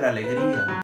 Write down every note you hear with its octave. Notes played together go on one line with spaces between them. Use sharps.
B4
C4
F#6
F#3